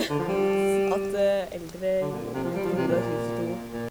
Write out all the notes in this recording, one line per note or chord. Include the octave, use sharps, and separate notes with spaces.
D3
F3
G3
D3
A#2
A#2
C3
F3
G3
F3
C3
A#2
A#2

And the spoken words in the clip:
at eldre ut på middag 2022